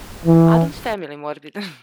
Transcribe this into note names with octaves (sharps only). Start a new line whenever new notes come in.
E3